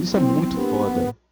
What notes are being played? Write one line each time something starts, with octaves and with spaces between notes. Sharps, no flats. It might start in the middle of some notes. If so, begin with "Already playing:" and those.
Already playing: F#3 B3 E4
F#3 B3 C4 E4
A#3 B3 D4 G4 A#4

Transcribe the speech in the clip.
Isso é muito foda.